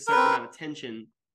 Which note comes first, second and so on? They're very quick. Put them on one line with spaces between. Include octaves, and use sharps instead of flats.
A#4 B4 C4